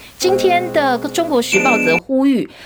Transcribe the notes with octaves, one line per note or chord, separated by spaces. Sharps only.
B2 G#3 C4
F3 G#3 B3 D4 D7 E7